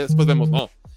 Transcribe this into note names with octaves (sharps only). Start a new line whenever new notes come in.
D#3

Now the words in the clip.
después vemos. No,